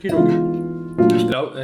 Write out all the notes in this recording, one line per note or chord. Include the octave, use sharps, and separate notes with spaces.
E4
E3 G#3 B3 D#4 F4
A#2 F#3 A3 D4 F4